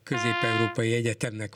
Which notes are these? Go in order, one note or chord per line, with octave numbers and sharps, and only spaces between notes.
F4